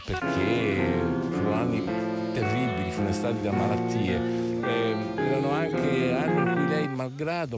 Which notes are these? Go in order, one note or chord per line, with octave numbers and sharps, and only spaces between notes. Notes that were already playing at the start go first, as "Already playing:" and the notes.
F#4
F2 C#3 E3 F4
E2 C3 F3
F#2 D3 F3
A2 F3
A2 E3 F#4
G#2 F3
A#2 F3 F#4
A#2 F3
A2 F3 G4
F#2 D#3 G#4
E2 C3 F3
A#2 F3 G#4
G4
F#4
G4